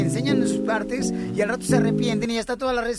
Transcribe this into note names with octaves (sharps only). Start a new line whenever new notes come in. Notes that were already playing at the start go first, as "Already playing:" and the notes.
Already playing: C3 D#3 C#4 E4
G#3 C4 D#4 G4
F#3 A#3 D4 F#4
D#3 G#3 C4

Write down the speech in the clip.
enseñan en sus partes y al rato se arrepienten y ya están todas las redes